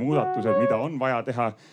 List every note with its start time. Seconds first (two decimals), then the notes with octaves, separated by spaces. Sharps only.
0.12 F#4
0.47 C#5